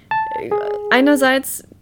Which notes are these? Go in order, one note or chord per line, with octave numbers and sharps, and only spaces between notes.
A5
G#4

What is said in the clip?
einerseits